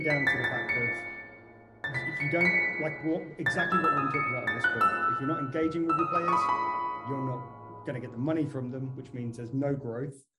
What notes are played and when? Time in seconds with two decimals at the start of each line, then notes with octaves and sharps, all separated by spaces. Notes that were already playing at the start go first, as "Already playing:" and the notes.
Already playing: C#7
0.10 B6
0.27 A6
0.44 A6
0.69 C#7
1.84 A6
1.94 B6
2.20 C#7
2.41 C#7
2.45 B6
3.46 A6
3.59 G#6
3.72 E6
3.84 E6
3.97 D#6
4.14 C#7
4.47 A6
4.64 F#6
4.81 E6
5.89 E6
5.99 D#6
6.15 D#6
6.28 C#6
6.32 B5
6.49 B5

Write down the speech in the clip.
down to the fact of if you don't like what exactly what we've been talking about on this call, if you're not engaging with your players, you're not going to get the money from them, which means there's no growth,